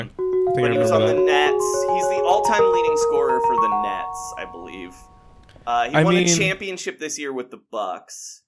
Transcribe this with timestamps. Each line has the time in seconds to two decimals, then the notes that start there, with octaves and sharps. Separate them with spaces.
0.19 F#4
0.33 F#4
0.47 F5
0.61 F#4
0.75 C#5
0.90 C#5
1.03 F#4
1.18 F#4
1.32 G#5
1.46 G#4
1.60 C6
1.74 C#5
1.89 G#5
2.03 C#5
2.17 G#4
2.30 G#5
2.45 A#5
2.59 A#4
2.74 A#5
2.87 A#4
3.01 A#4
3.16 A#4
3.29 A#5
3.44 A#5
3.58 C#6
3.72 F#5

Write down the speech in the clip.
Um, I think but I he was on that. the Nets. He's the all-time leading scorer for the Nets, I believe. Uh, he I won mean- a championship this year with the Bucks.